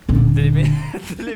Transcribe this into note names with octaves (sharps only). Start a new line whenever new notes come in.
D#1 D3